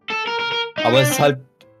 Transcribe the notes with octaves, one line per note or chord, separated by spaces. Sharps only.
A4
A#4
A#4
A#4
D#4
D4
C4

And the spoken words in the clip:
Aber es ist halt,